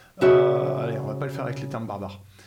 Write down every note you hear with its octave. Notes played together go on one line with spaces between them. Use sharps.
C#3 F#4 E5